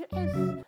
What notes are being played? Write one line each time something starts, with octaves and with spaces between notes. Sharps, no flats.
F#2 D5
C#3 F#3 E5